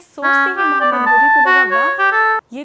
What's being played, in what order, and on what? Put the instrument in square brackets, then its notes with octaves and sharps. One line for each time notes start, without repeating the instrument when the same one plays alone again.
[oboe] C#4
G4
D5
B3
A5
F#4
C#5
G4
A4